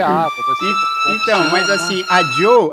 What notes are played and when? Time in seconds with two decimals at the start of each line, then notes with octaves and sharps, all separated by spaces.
0.24 D6
0.61 E6
0.98 E6
1.35 F6
2.08 E6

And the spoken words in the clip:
a água. Você, então, mas né? assim, a Joe,